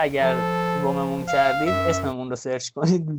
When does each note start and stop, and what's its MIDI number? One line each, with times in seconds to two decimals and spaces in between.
0.22 1.43 53
0.22 0.89 69
1.28 1.63 77
1.66 2.09 42
1.66 2.00 76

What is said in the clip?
اگر گممون کردید اسممون رو سرچ کنید.